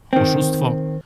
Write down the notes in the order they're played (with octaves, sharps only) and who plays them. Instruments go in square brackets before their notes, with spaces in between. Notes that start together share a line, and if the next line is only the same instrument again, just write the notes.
[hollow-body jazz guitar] D#3 C4